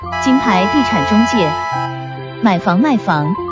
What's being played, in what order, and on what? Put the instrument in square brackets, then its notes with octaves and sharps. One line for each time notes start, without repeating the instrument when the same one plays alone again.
[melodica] E5 G#5 B5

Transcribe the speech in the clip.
金牌地产中介，买房卖房